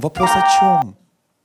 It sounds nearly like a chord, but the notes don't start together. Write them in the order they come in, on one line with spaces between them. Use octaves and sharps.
F5 D6 A#5 G5